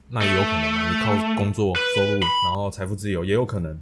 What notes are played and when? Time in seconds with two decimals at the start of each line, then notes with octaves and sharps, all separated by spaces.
0.21 A3
1.76 B4
2.23 B5